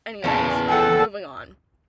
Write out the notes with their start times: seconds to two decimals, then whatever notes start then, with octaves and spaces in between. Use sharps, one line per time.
0.24 E2 A#2 C#3 A5
0.68 A4 F#5 G5